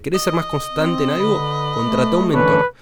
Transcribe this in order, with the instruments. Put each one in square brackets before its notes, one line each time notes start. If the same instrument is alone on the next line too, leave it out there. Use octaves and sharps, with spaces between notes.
[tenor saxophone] D#5
[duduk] C4
[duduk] D3 [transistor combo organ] B4
[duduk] A3
[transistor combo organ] D3 A3 C#4 [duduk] E3 [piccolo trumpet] B4